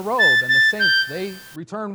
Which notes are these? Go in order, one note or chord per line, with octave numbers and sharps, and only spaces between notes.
A6
A6
G6